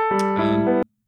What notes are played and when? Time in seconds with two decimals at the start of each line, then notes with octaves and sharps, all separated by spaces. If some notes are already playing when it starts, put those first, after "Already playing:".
Already playing: A4
0.11 G3
0.39 E4
0.67 B3